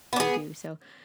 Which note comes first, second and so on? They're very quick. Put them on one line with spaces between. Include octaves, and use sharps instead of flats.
B3 D4 G#4